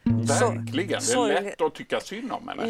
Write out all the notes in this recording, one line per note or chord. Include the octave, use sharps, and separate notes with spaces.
A2 A#3